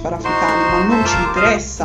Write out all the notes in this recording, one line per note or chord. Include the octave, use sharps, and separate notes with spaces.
D#4 F#4 C5 C6
A4 C5 E5
F4 A#4 A5 D6
C5 D#5 F5